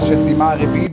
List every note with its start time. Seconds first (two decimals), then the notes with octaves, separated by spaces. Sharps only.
0.01 F1 D#2 D#3 G3 D4
0.59 A#1 A2 G3 C4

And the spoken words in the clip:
שסיימה הרביעית